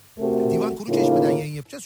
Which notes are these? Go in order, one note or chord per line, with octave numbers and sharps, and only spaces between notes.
C3 A3 F#4 A4 A#4
A2 C#3 A#3 D#4 F4